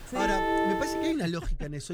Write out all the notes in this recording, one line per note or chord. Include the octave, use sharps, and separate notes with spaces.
E4 A4
G4 D#5
E4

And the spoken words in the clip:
Sí. Ahora, me parece que hay una lógica en eso.